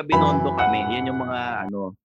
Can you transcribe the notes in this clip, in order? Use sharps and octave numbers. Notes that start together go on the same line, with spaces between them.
F#2 E3 B5
F#5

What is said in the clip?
Binondo kami, yan yung mga, ano,